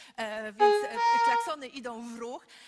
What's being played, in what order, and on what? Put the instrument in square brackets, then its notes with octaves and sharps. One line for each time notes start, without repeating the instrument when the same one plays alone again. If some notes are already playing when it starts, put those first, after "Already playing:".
[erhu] G#4
A#4